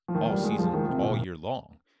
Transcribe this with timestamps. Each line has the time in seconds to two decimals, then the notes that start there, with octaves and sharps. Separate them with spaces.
0.08 F3
0.15 D#3
0.30 G3
0.44 G#3
0.58 F3
0.73 D#3
0.88 C3
1.02 A#2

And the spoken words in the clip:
all season, all year long.